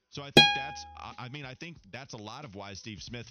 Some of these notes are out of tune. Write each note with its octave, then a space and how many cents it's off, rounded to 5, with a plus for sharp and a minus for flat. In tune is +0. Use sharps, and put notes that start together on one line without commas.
G#5 -20